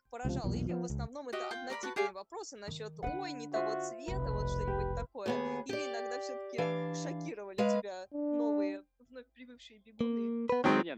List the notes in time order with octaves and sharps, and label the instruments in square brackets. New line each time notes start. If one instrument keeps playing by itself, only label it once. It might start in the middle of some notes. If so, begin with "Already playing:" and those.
[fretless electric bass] C#2 C3 D#3 F3
B1 E2 A#2
F3 B3
C#2
[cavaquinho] F#4 G4 D#5
F4 G5
A#4 D5 A#5 B5
F#4 B4 A5
G4 G#4 D5 F5
[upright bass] D#3
[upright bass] D3 D4 [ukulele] B4 F#5
[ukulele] F4 C5 E5 [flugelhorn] F#4
[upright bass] F1 B1 [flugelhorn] B4
[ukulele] G4
[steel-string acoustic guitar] D#2 B3 G#4
G4 D5
E3 D4 F5
G#3 B4 F5
[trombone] D4
[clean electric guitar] A#3
B3 B4
[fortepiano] D#3 F#3 C4 [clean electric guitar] G#3 C#5